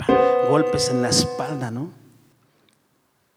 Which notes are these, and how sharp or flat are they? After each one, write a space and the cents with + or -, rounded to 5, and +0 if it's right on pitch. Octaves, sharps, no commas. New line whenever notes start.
B3 +0 C5 +0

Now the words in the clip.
golpes en la espalda, ¿no?